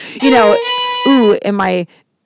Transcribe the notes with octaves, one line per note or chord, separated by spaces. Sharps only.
A#4
B4 B5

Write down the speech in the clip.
You know, ooh, am I,